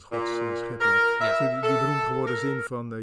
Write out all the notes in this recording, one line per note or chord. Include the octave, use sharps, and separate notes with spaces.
A#2
A#4
E5
A4
A#4